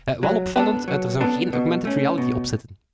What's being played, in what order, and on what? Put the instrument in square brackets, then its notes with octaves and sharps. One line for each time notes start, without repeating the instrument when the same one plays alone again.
[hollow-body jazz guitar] F#3
B3 D4 A4
F#3
B3 D4 A4
B2
A3 C#4
B2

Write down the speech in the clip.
Wel opvallend, er zou geen augmented reality op zitten.